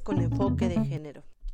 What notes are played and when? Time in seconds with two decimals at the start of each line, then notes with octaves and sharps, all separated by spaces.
0.12 D4
0.17 C2 A#2 C#4
0.32 C#4
0.41 C4
0.47 F2 C#3 B3
0.61 A#3
0.76 C#3 A3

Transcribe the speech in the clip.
con enfoque de género